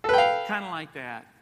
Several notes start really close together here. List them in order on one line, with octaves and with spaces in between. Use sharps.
A4 B4 G5 F5